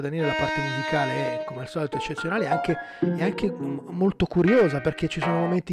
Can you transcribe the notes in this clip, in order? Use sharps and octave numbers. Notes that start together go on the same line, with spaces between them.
D#4
A4
F6
C#5
F5
G#6
F3
A#4
B3
C#3
D#4 F#4 G4
D2 A#2 E4 F#4 D#5